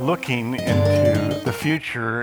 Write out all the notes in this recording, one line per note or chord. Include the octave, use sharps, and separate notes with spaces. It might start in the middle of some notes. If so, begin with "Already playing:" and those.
Already playing: C4 C5
D#5
G2 D3 G#3 D4 D5
A#4
C5
D5
D#4 D#5
D#4 D#5
A#4 A#5
G#5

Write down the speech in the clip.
looking into the future